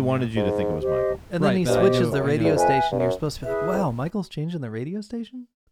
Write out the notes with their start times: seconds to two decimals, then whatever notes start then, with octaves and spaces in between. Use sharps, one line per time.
0.36 G#2
0.80 G4 C5 D#5
1.67 G2 G4 C5 D#5
2.11 F#2
2.44 E2
2.55 F2 B4 E5 G#5
2.92 G2
2.99 F#2
3.43 E4 G#4 B4 E5
3.73 F2